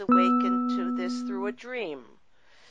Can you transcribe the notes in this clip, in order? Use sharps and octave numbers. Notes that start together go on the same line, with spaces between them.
B3 E6